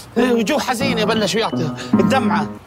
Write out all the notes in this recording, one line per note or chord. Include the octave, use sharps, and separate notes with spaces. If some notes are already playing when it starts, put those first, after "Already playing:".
G#3
A#1
F#7
B2
G#2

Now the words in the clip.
وجوه حزينة بلشوا يعطوا الدمعة.